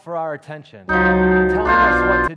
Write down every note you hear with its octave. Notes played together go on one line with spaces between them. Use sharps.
C#2 F3 F#3 D#4
B1 B2 D4 F4 C5